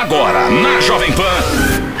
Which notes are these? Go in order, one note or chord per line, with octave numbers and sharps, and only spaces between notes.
F#3 F#4 G#4 B4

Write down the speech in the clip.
Agora, na Jovem Pan.